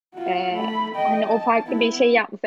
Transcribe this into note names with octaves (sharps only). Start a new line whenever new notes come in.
F4 F#4
A3 B5
D#5 G5
A5
B3 E4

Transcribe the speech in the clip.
e, hani o farklı bir şey yapması.